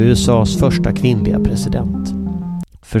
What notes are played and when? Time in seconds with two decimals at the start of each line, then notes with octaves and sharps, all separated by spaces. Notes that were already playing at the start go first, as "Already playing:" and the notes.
Already playing: G3
0.08 D#2
0.24 D#3
0.39 G2
0.55 F3 G#3
0.71 D#3
0.86 G2 G3
1.02 D#3
1.17 D#3 G#3
1.32 G2
1.48 C#3 G3
1.63 F3
1.79 D#2 G3
1.94 C4
2.10 D#2
2.26 F3
2.42 F3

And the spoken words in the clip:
USAs första kvinnliga president. För